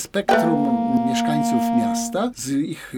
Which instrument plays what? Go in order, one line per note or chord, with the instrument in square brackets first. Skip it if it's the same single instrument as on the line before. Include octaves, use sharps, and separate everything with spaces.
[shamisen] A3 B4 G5 [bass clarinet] A#3